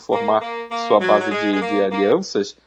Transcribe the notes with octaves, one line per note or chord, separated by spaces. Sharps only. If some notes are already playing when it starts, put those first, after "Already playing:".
A#3
A#3
A#3
F#3
F#3
G#3
G#3
A#3
A#3